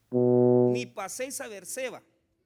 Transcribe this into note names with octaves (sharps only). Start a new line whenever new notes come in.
B2